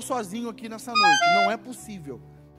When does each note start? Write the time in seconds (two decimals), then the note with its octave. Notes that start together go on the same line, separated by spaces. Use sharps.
0.95 D#6
1.04 G#5
1.13 G6
1.21 F5